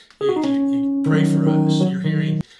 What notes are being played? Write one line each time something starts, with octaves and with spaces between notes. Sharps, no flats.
G#4
F#4
D#4
C#4
D#3
F#3
D#3
F#3
D#3